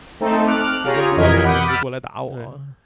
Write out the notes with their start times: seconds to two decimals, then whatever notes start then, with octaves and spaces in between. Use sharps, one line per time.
0.20 A3 C4 D#4 A4
0.46 D6 F6 F#6
0.84 F4 G4 G#4 C#5 A#5
1.16 F2 E3 A#4 D#5 G#6 B6
1.44 F#5 B5 D6 D#6 G6
1.66 E6 F6 A6 B6 D7